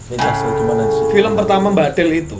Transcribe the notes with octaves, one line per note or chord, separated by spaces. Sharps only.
A2 C#3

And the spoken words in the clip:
lintas gimana sih Film pertama Badil itu.